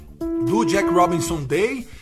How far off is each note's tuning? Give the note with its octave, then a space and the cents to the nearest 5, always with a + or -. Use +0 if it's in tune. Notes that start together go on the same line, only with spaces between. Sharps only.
E4 +10
E4 +25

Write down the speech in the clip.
do Jack Robinson Day